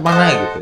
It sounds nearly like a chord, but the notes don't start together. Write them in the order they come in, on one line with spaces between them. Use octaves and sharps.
D#5 C5 F#5 A4